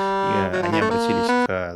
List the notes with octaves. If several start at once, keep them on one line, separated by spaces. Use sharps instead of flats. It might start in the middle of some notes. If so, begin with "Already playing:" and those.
Already playing: G3
F#3
F3
E3
A3
A#3
B3